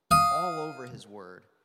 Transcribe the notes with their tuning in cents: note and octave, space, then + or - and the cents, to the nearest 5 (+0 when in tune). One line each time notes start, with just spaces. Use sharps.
F5 +0 D#6 +0